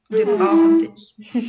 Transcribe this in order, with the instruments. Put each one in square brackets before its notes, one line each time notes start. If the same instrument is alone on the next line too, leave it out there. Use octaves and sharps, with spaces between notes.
[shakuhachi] A4
G#4
F#4
E4